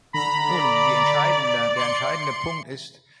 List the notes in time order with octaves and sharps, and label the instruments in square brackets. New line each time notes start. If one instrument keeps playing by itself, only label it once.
[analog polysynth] D3 A#5 B5
[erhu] D5
[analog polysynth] C6 C#7